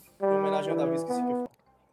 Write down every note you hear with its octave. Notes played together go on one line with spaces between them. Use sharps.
G3
E3
B3